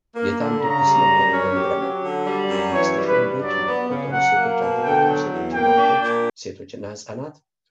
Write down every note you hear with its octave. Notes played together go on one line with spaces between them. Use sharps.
A#3
D3
C#3 A#5
G3
F#2
C#4
G4
F#3
D3
G3
F#2
E3 C#5
G3
B4
G2
F#3 D5
B3
C#3
F#3 F#5
A#3
B2
D3 G5
F#3
E2
A#3 G5
D4
A#2